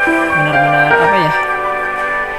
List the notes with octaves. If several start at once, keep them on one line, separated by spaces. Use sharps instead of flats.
E4
C#6
F5
A#4
A#5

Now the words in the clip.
Benar-benar apa ya